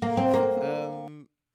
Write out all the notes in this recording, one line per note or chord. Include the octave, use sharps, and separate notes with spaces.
A#3
C4
A#3